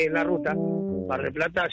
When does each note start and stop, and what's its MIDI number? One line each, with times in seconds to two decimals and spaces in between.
0.11 0.43 62
0.48 0.78 52
0.48 1.00 55
0.90 1.29 42